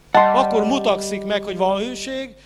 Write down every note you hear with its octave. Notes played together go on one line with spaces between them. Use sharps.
G3 D#5 F#5 A5 C6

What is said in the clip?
Akkor mutakszik meg, hogy van hűség,